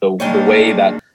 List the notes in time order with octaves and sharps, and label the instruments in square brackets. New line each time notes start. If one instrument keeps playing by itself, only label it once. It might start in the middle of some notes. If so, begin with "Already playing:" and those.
[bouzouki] B2 G#3 D4 [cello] D#3 A#3 [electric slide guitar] C#5 G5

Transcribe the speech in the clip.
The, the way that